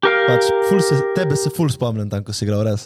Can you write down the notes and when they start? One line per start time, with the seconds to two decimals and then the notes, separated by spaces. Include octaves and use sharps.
0.03 G4 A#4 F5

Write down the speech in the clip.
Pač, ful se, tebe se ful spomnim tam, ko si igral res.